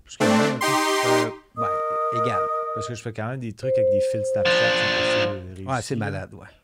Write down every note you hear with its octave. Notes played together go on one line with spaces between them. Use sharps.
A3 C4 D4
D#4 G4 C6
A#4 D#5 D#6
C5
F3 D4